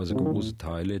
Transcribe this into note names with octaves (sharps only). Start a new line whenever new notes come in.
G#2
C3
F#2
D#3
A2